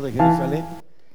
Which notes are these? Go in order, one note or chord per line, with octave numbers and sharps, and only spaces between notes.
E3 F5 A5